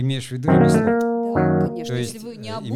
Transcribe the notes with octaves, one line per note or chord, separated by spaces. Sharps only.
F#2 D#3 F#3 C4
A#3
A3
A#3
F#2 D#3 F#3